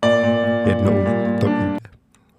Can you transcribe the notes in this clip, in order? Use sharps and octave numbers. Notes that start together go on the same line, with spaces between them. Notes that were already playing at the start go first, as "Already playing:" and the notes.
A#2 D5
A#2
A#2
A#2
G3
A#2
A#2
D4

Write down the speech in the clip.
jednou to vyjde.